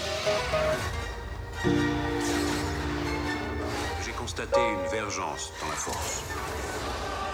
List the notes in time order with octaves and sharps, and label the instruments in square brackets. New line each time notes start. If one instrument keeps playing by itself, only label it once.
[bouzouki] D4 G4
F3 G#3 B3 C4
B4
D#3 A3 B3 D#5
A#3 F#4
A#3
[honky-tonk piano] A#2 D3
[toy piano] B4 C#5 G#5 A#5 D6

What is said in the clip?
J'ai constaté une vergence dans la force.